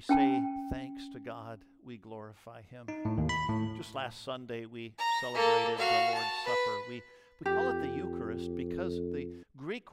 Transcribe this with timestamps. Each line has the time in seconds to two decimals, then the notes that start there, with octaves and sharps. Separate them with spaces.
0.09 C#4 G5 A5
2.88 D#4
3.05 A2
3.18 D#2
3.29 B5
3.49 A2
4.98 A#5
5.34 A#3 A4
5.78 F#4 F5
6.14 A5
6.44 B4
7.46 F2 G4